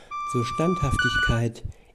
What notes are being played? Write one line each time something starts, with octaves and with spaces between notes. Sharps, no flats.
D6
F#6